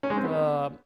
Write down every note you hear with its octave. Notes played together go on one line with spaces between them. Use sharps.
C#4
G#3
C4
B3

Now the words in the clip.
uh,